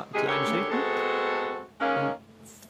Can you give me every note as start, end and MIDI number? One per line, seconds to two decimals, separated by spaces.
0.14 0.27 48
0.14 0.27 52
0.14 0.27 56
0.14 0.27 67
0.14 0.27 68
0.28 0.68 38
0.28 0.68 49
0.28 0.68 67
0.28 0.68 69
0.28 0.68 70
0.28 0.68 73
0.71 1.63 56
0.71 1.63 59
0.71 1.63 60
0.71 1.63 66
0.71 1.63 69
1.80 2.11 51
1.80 2.11 56
1.80 2.11 58
1.80 2.11 61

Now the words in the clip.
kleinen ja. Schritten. Und